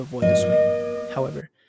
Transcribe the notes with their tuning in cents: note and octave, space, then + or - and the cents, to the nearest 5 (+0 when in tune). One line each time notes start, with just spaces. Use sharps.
A#3 +35 D#5 -15